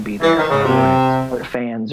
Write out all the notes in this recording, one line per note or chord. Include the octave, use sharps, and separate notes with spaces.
E3
D#3
C#3
C3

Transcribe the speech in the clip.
be there Right. or art fans